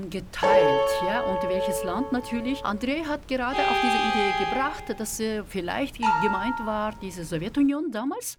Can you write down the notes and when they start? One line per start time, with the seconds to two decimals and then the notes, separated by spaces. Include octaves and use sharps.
0.43 A4 C#5
3.51 G4 G#4
6.03 A5 A#5 F6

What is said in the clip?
geteilt. Ja, und welches Land natürlich? André hat gerade auf diese Idee gebracht, dass äh, vielleicht gemeint war diese Sowjetunion damals,